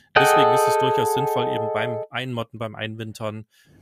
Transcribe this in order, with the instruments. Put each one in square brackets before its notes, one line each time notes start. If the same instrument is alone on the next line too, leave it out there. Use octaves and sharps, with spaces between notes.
[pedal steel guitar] G#4 A4 D#5 F#5 G5